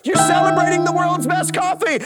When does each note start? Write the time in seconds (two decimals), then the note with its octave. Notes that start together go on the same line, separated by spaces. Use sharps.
0.15 D#3 D#4 E4 E5 G5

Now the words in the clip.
You're celebrating the world's best coffee.